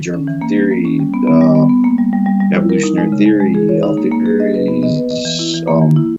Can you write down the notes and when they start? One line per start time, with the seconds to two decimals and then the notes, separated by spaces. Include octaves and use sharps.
0.14 C#4
0.27 E3
0.41 A#3
0.56 C#4
0.71 A#3
0.85 C#4
0.99 G3
1.14 B3
1.28 B3
1.41 G3
1.55 B3
1.69 B3
1.84 A#3
1.98 G3
2.13 G3
2.26 G3
2.40 G3
2.55 E4
2.70 A#4
2.84 D#4
2.98 G#3
3.12 C#3
3.26 G#3
3.40 G#3
3.54 G#4
3.69 C#5
3.83 D#4
3.97 A#3
4.11 A#3
4.26 G#4
4.40 D#5
4.54 B4
4.68 B3
4.83 D#5
4.96 B4
5.11 D#5
5.25 E3
5.39 E4
5.54 E3
5.68 A#3
5.82 E3
5.96 E4